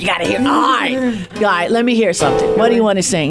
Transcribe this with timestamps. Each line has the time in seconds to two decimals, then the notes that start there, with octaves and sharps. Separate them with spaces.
0.24 B4 G5 A5 B5
1.36 G#3
2.19 E3 F#3 A3 B3 C4 D#4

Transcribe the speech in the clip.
You got to hear. It. All right, all right. Let me hear something. What do you want to sing?